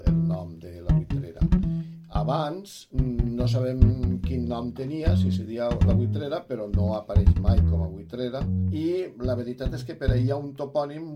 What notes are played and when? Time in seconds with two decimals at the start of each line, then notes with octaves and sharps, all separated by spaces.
0.07 E3
0.89 D#3
1.10 C#3
1.41 E3
1.52 F#3
1.63 E3
2.15 D#3
2.98 C#3
3.19 B2
3.40 A#2
3.82 G#2
4.03 F#2
4.24 E2
5.07 F#2
5.71 E2
5.81 F#2
5.91 G#2
6.74 F#2
7.16 F#2
7.27 E2
7.36 F#2
7.47 F#2
7.57 E2
8.41 F#2
9.24 G#2
9.66 B2
10.08 A#2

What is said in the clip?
el nom de la buitrera abans no sabem quin nom tenia, si seria la buitrera, però no apareix mai com a buitrera. I la veritat és que per ahir hi ha un topònim